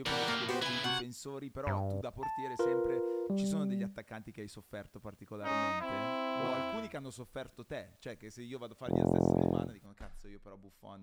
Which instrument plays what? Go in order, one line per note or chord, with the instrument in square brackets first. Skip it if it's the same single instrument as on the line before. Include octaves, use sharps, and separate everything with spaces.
[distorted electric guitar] A2 G4 [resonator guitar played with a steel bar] E3 [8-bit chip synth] A#4 D5 F#5
[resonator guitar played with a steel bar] A#3
[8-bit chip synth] B3 G4 C5 [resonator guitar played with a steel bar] F#4
[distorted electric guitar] C#3 E4 [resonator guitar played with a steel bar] B4 G#5 [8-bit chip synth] G#6
[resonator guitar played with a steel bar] C3 F#4 [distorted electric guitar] F#5
[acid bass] G2
[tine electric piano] A5
F4 A#4 B4
G3
[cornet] C#4 [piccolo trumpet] D#4
[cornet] C4 [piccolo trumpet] E4
[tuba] F1